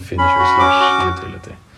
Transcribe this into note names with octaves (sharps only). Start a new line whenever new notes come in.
C#4 B5
F#4
C#4 D6
F#4